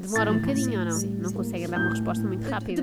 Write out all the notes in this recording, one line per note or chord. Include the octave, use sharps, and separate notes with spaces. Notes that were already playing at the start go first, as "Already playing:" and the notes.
A2 A6
A2
G3
A#3
A2 G6
A2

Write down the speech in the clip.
Demora um sim. bocadinho Sim, ou não? sim, não sim. conseguem dar uma resposta muito rápida.